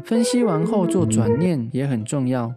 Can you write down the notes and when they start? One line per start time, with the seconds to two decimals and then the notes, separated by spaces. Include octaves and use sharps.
0.15 B4
0.42 G#4
0.63 A3
0.84 E4
0.99 A2
1.25 A#4